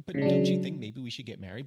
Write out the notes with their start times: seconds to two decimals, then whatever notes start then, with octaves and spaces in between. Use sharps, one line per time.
0.14 C#3
0.18 G#3
0.22 D4
0.26 F#3